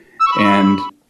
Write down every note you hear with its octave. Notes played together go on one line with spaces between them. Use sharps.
E6
C#6
B5
C#6
B5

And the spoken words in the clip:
and